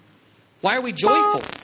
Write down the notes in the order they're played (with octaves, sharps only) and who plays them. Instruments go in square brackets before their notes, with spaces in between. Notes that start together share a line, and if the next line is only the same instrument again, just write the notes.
[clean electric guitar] G#4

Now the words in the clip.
Why are we joyful?